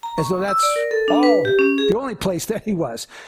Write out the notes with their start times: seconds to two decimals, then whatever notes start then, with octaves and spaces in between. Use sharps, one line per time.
0.03 A#5
0.18 C#6
0.48 E6
0.63 D5
0.76 A#4
0.91 A4
1.08 D4
1.23 B4
1.45 G4
1.59 C#4
1.78 G#4